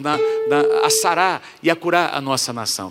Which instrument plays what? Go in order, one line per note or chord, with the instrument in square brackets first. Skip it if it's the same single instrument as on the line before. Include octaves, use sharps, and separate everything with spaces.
[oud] G#4 A4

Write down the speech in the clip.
na, na, a sarar e a curar a nossa nação.